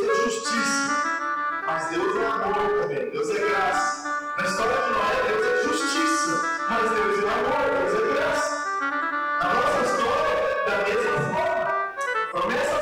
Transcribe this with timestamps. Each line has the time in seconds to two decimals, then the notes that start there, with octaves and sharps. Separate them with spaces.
0.09 C#5
0.45 D4
0.56 C#4
0.88 D4
1.04 E4
1.20 D4
1.36 D4
1.51 E4
1.62 G4
1.73 E4
1.83 E4
1.99 D4
2.15 C#4
2.31 D4
2.47 D4
3.42 E4
3.73 D4
4.05 D4
4.21 D4
5.00 E4
5.16 F#4
5.28 E4
5.41 F#4
5.64 D4
5.80 C#4
5.95 D4
6.27 D4
6.43 E4
6.59 D4
7.22 D4
7.38 D4
7.54 C#4
7.85 D4
8.02 D4
8.18 C#4
8.33 D4
8.49 D4
8.65 G4
8.81 C#4
8.91 D4
9.02 E4
9.12 D4
9.44 D4
9.76 E4
9.87 G4
9.97 C#5
10.08 D5
10.23 C#5
10.40 C#5
10.56 C#5
10.71 B4
10.92 G4
11.03 F#4
11.66 G4
11.98 C#5
12.07 B4
12.15 A4